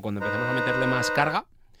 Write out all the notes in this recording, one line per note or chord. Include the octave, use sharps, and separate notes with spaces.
D#4 B4 C5 A#5